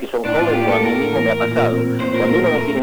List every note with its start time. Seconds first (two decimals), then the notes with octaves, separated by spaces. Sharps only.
0.25 A2 D4
0.39 F4
0.54 A#3 G4
0.68 A4
0.83 A2 A#4
1.13 E3
1.42 A#2
1.71 C4
2.00 A#2 C5
2.16 A#4
2.30 A3 A#4
2.44 A#4
2.59 A3 A#4